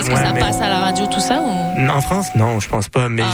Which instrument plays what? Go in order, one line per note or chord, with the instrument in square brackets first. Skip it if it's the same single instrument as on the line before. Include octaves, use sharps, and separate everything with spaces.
[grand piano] A1 E3 [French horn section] F#3 C4 [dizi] F#5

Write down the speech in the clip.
Est-ce que Ouais, ça mais- passe à la radio tout ça ou? En France, non, je pense pas, mais Ah.